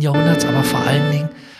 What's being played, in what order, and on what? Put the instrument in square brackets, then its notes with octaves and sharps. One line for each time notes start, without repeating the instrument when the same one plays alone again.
[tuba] A#1 [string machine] B3 C#4 [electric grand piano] D4 [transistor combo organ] A4